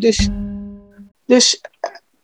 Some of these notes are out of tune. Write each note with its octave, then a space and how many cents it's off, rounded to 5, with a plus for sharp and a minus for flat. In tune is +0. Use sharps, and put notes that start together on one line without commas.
G#3 -45